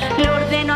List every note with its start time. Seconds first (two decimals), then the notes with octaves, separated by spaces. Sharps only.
0.02 C4
0.10 A#4
0.19 D4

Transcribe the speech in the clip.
Le ordeno